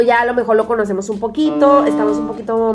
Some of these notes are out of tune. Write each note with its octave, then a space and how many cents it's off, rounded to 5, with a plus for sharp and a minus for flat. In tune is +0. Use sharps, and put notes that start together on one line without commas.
D3 +20